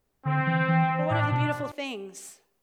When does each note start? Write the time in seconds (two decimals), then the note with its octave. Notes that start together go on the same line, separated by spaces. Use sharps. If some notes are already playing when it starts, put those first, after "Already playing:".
0.25 D3 C4
0.47 E3
0.68 E3
1.10 A2 D4
1.31 B2